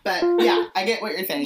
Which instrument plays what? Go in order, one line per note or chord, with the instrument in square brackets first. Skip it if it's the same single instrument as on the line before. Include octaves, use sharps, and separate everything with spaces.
[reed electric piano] F4